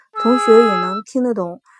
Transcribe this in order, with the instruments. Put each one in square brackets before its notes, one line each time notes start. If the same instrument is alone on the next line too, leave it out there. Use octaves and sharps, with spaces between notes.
[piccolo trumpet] G#4 [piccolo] E6